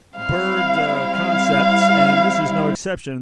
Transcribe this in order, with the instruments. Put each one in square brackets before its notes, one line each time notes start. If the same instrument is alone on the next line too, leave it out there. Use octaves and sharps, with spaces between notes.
[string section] G3 C4 E4 [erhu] F5
[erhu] F5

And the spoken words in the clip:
bird uh, concepts, and this is no exception.